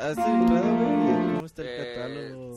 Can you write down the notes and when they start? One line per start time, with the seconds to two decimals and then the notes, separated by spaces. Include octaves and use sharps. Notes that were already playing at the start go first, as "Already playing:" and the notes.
0.17 A#3 F4
0.40 F3
0.63 A3 A#3
0.85 D4
1.08 F3